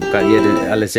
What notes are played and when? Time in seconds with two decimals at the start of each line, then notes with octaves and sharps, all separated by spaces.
0.01 G4
0.20 E4
0.38 C4
0.56 C4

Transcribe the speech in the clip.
jede, alle